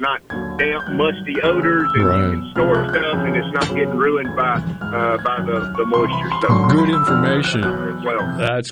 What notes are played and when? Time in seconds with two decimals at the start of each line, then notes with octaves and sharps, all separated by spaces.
0.30 D#2 D3 F#3 G#6
0.59 G6
0.80 G6
0.87 G2 D#3 F#3 F#6
1.35 F#6
1.43 D2 C#3 E3 F6
1.62 E6
1.80 E6
2.00 E2 B2 F#3 E6
2.56 C#2 C3 F3 F6
2.75 F#6
2.89 F#6
2.93 G6
3.12 F2 C#3 E3
3.68 E2 C#3 F#3
4.25 D2 C#3 E3 G#6
4.53 F#6
4.81 G#2 E3 F6
4.94 F6
5.00 F#6
5.19 G#6
5.37 F#2 D#3 F#3 F#6
5.56 F6
5.75 C#6
5.94 C2 C3 E3 C6
6.13 B5
6.32 C6
6.44 C#6
6.50 F#2 D3 F#3 C6
6.64 C6
6.78 B5
6.93 E6
7.06 F2 D3 F3 F6
7.26 F#6
7.44 F#6
7.63 E2 B2 F#3 F#6
8.19 F2 C3 E3 G6